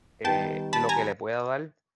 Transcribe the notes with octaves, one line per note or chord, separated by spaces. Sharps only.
D#3 G3 B3 G5 A5
A5 B5
G#5 A#5